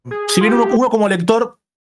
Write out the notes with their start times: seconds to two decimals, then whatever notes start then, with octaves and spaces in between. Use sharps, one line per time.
0.11 G#4
0.29 G#4
0.41 F4
0.49 G4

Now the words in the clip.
si bien uno, como lector